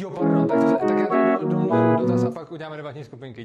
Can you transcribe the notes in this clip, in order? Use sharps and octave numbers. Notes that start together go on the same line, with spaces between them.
E3 G#3 C#4
A#3 C#4 E4 A#4
G#3 D#4 F#4
A#3 C#4 F#4 C#5 E5
D#3 F#3 A#3
A#2 A#3 E4 G#4 B4
A#2 F#3 B3